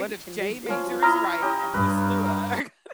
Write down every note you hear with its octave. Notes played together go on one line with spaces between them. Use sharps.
F3 C#4
E4 D#5 A#5 F6
C#4 G4 D#5
G2 B4
A#4 F5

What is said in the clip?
what if Jay we- Mazer is right and these Sluagh